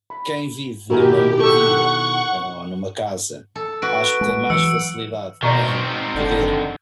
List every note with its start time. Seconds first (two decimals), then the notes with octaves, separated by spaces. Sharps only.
0.10 B5
0.90 B2 D#3 E4 F#4 G4 A#4 G#5
1.41 A4 F#5 C#6 E6
3.55 A4
3.82 F#4 B4 D7
4.21 G#3
4.50 E3 F#3 E6 C#7
5.43 B2 D#3 C4 D5 A#5 C#6
6.15 F#1 D3